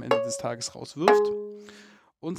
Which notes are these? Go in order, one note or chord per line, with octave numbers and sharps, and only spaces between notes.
C#5
G#3